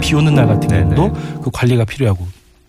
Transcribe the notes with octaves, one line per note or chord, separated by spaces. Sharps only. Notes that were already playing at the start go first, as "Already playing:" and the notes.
Already playing: E2 D3 A#3 C#4
E2 D3 G3 A#3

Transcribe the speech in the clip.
비 오는 날 같은 네, 경우도 네. 그 관리가 필요하고